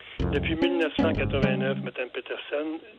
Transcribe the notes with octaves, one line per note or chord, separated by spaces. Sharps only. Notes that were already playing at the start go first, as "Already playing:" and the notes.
C2 F2
C#4
G2 G#3 B3 C#4
F#1 G#2
C#3 G3 G#3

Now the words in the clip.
Depuis 1989, Mme Peterson,